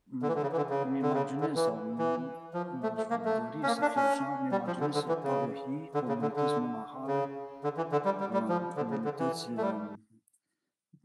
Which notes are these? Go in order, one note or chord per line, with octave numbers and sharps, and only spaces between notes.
D3
E3
D3
C#3
E3
D3
C#3
D3
C#3
D3
E3
E3
F3
A3
A3
A#3
A3
C#4
A#3
D4
C#4
G3
F3
D3
D3
E3
C#3
D3
C#3
D3
D3
C#3
D3
E3
D3
G3
G3
G3
F3
D3
C#3
D3
E3
A3
G3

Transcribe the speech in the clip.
îmi imaginez sau aș dori să fie așa, îmi imaginez parohii, comunități monahale Um, comunități um,